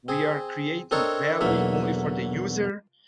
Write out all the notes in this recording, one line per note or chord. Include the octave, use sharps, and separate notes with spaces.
C4 G#4
C4 D4 D#4 A4 A#4 C#5
B1 E2 D3 A#3 E5